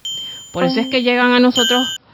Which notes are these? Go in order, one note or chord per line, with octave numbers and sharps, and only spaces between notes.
G7
C4
G6 F#7 G7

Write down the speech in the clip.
Por eso es que llegan a nosotros